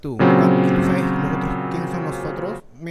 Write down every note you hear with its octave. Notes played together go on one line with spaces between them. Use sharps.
A#2 C#3 F#3 C4